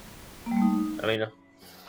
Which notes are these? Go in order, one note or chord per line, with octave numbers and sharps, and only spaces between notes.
A#3
G3
A3
D#4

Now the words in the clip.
A mí no.